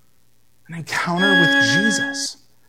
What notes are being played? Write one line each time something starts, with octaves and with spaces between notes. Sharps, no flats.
C#4 G#6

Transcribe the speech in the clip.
An encounter with Jesus.